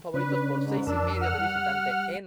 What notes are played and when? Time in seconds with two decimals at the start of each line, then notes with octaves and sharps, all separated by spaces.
0.14 C#3 C#4 D4 B4
0.63 G#2
0.87 F2 D4 A#4 E6
1.21 F#5 F6
1.38 G3